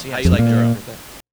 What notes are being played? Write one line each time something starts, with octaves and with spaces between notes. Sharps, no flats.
F2
G2
A#2